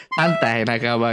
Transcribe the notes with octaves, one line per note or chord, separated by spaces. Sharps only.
C6
G5
E5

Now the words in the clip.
santai nakama.